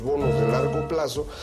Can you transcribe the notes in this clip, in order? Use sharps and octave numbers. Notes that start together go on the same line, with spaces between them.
D2 C#3 A#3 E5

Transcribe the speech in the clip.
bonos de largo plazo